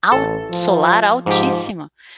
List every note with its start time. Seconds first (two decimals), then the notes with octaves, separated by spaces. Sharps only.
0.12 A1 A4
0.50 F3
1.26 G#2 F3 G4